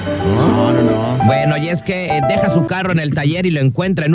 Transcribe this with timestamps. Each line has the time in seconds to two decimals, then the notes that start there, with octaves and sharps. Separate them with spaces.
0.06 D4
0.20 G4
0.33 E4
0.46 B3
0.57 D4
0.67 E4
0.78 A4
0.87 E5
1.20 G5
1.28 E5
2.10 G5
2.23 E5
2.37 D5
2.51 E4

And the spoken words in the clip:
¿No? No, no, no. Bueno, y es que eh, deja su carro en el taller y lo encuentra en